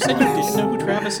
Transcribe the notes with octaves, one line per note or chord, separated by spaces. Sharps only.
C3 F#4 F#5
G#4 G#5
D#3 G3
C3 A4 A5
D#3 G3